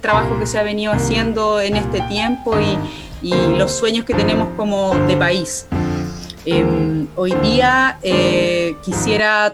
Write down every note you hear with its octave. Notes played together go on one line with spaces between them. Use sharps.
C6
C2 A#2 G3 A#3 A#5
C2 C3 D#3 A#3
C2 A#2 G3 G#5
G5
G#5
G5
G#1 G2 D#3 D#5
D2 C3 D#3 A#3 C5
G#1 G2 F3 C4
G1 G2 D3 C5
F2 D3 F3
D#2 D3 G#3 C4 A#4
D#2 D3 F3 C4 C5
G2 D#3 G#3 C4 D5
G#1 G#2 F3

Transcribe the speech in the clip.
trabajo que se ha venido haciendo en este tiempo y, los sueños que tenemos como de país. Eh, hoy día eh, quisiera